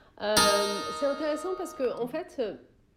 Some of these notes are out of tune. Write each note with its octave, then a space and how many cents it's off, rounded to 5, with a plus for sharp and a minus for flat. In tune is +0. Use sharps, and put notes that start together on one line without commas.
D#4 +0 A#4 +10 A5 +0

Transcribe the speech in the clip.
c'est intéressant parce que, en fait,